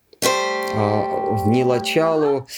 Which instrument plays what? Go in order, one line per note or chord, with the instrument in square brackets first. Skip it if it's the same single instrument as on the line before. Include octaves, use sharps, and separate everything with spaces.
[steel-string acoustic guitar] G3 A3 G4 C5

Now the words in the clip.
а, в Нилачалу.